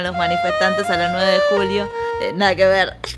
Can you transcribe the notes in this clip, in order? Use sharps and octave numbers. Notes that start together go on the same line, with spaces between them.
F5
D#5
F5
D5
A#4
A#4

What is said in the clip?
los manifestantes a las 9 de julio. Eh, nada que ver